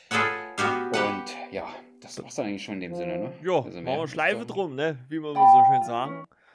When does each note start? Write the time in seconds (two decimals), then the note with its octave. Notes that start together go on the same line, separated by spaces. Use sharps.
0.11 F4 G#4 A4 B4 C#5 F#5
0.58 B3 F#4 G4 F5
0.94 G4 B4 F#5
2.90 F3
5.35 D5 G5 B5
5.81 F4
6.05 C#4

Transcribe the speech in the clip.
Und ja, das war's dann eigentlich schon in dem Sinne, ne? Ja, also machen wir Schleife drum, ne? Wie wir so schön sagen.